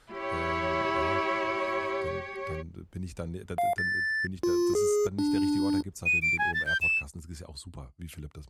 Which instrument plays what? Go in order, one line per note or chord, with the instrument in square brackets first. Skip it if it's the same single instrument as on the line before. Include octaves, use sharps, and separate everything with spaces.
[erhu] E4 [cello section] G4 C#5
[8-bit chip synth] F5
A6
F4
G#4
D4
[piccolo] D#7
D7
G#5
A6
G6
E7